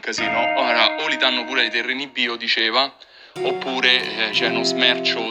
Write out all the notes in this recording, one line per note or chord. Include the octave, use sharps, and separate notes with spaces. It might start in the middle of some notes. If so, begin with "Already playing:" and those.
D#4 F5
F#3 F5
C5 B5
C3 F3